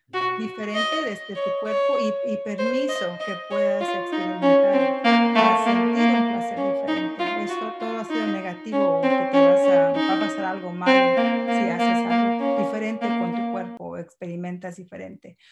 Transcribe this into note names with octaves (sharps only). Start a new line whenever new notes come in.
F#4
D#5
C#5
C#5
C5
D#5
D#5
C#5
F4
D#4
C#4
C4
A#3
A3
A#3
A#3
C#4
D#4
F4
F#4
F4
D#4
C#4
C4
C#4
C#4
D#4
C4
A#3
A#3
A#3
A#3
C#4
A#3
A#3